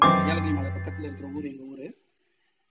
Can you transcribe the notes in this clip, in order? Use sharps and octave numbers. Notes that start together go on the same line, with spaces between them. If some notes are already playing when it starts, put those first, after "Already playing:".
F#2 D#3 E3 C4 D6 A6 C7